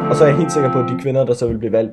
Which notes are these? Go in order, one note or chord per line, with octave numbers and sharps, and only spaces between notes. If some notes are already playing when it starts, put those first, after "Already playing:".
Already playing: D3 F3 A3 C4
F3 C4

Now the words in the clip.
Og så er jeg helt sikker på, at de kvinder, der så vil blive valgt,